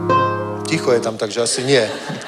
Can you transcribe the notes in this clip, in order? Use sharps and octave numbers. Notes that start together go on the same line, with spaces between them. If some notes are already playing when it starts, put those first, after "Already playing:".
Already playing: G#2 F3 G#3
C5